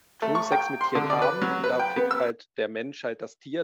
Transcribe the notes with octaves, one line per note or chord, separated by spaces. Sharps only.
A3
C#6
G5
C6
D3
D5
B4
F#3
B4
G5
B3
E6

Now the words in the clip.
tun Sex mit Tieren haben. Da fickt halt der Mensch halt das Tier.